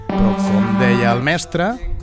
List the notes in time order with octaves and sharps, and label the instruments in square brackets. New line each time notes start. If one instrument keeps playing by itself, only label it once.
[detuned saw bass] G3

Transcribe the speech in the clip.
però com deia el mestre,